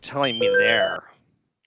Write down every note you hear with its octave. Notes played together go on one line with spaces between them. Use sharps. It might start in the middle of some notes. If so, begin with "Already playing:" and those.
G7
B4
G6
F#7
E5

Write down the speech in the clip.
telling me there,